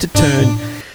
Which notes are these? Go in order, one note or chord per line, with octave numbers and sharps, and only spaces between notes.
G#2 D4
A2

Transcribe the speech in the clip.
to turn